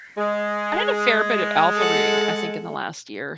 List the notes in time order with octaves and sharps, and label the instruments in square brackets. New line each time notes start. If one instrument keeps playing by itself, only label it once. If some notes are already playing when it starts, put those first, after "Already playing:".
[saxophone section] G#3
[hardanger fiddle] A4 F#5